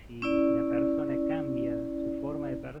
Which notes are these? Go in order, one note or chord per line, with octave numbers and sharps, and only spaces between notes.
C#4 E4 D5